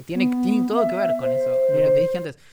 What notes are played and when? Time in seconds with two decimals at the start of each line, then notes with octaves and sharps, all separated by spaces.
0.15 B3
0.76 E5
1.21 C5